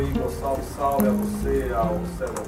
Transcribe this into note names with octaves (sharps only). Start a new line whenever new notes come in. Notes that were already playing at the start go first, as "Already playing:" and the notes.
Already playing: F1 D#2 C#3
A#3
G#3
A#1 A#2
F3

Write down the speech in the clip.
Igor, salve, salve a você, ao César